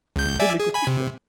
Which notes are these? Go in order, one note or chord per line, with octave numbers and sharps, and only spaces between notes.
C#2 G6
D5 E5 G#5
G#4
G#5 B5
C3